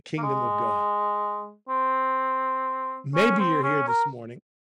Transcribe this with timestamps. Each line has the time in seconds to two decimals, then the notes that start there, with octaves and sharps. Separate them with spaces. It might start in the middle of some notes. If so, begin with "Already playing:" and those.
0.18 A#3
0.23 G#3
1.69 C4
3.15 C#4
3.39 C4
3.63 C#4
3.88 A#4